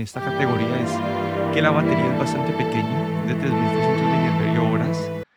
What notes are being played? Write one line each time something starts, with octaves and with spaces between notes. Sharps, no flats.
G2 E3 G3 A#3 G4
F4
E4
A4
G#2 E3 A3
A4
B4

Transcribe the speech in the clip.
esta categoría es que la batería es bastante pequeña, de 3.300 mAh.